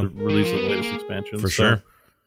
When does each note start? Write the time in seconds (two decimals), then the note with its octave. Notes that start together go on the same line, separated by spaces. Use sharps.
0.17 A#4
0.29 D#3
0.43 F3
0.56 B3
0.68 A#3 G#4
0.82 A#3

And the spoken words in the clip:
the release of the latest expansion. For So sure.